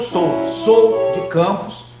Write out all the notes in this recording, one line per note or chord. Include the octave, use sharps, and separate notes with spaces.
G2 F#3 C#4 E4
E4
G4 A4 C#5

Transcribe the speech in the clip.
sou. Sou de campos,